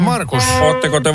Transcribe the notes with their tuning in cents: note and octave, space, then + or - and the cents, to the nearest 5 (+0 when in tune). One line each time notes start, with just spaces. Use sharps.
C4 -40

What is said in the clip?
Markus, Ootteko te